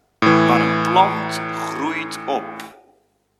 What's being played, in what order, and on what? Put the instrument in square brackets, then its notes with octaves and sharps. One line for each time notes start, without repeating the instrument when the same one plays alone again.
[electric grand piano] A2 E3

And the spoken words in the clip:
maar een plant groeit op,